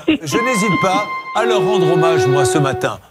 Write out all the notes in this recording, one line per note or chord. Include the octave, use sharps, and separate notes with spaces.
C6
F#4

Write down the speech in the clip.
je n'hésite pas à leur rendre hommage, moi, ce matin.